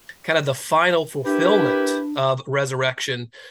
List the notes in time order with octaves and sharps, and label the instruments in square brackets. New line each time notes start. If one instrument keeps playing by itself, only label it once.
[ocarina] D4 [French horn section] E4 A#4 B4 [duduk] G4